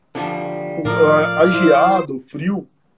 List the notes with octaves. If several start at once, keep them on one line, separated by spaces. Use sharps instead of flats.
D3 F3 G3
A2 F3 A#4 D5 F5
E4 C5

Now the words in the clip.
O, a, a geada, o frio,